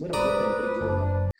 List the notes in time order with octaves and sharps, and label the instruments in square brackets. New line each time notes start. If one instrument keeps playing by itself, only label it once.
[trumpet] B4 [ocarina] C5 [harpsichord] D5 A#5 D#6
[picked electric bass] F#1 [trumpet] D4